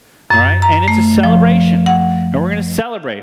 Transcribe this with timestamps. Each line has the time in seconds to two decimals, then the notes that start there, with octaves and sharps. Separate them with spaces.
0.30 F#2
0.62 A#5
0.88 A3
1.23 F3
1.86 F#5